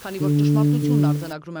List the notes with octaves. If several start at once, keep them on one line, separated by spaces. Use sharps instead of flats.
D3
D3